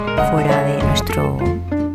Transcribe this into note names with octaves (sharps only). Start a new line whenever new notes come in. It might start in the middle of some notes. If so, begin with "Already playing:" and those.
Already playing: G#3
C#3 D#5 F#5
C#3 C#5 E5
G#3